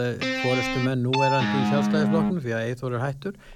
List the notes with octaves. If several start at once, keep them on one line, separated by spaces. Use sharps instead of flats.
C4
A5
G#2